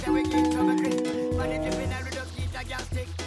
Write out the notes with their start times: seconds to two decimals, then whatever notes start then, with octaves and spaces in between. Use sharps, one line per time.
0.06 D#4 F#4
0.33 B3 D#4
0.60 F#3 D#4
0.87 B3
1.13 B3
1.40 D#3
1.66 F#3